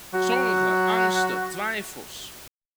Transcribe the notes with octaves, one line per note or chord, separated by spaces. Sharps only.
F#3 F#4